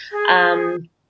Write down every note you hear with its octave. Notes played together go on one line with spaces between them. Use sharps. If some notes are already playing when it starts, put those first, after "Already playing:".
G#4